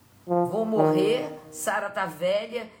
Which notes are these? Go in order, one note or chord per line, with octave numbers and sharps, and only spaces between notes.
F3
D#3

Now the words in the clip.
Vou morrer, Sara tá velha.